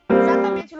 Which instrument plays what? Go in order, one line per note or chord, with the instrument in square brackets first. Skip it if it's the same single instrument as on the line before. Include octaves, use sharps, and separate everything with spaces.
[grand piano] G3 [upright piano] A#3 C4